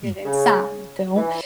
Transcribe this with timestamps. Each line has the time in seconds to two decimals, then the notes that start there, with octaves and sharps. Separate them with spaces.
0.24 C#3
1.15 E3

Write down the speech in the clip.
a gente sabe. Então,